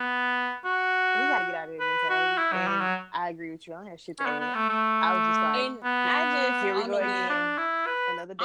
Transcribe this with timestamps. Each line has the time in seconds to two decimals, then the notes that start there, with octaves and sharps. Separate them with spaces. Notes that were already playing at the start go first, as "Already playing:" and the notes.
Already playing: B3
0.65 F#4
1.80 B4
2.09 F#4
2.38 E4
2.52 F#3
2.67 G3
2.81 F#3
4.19 C#4
4.25 B3
4.40 B3
4.55 A3
4.69 A3
5.84 B3
7.00 B3
7.29 D4
7.58 E4
7.86 B4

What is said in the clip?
we gotta get out of that mentality. And I agree with you. I don't have shit to add. I was just like, and I just here we go again. Whim, Another day.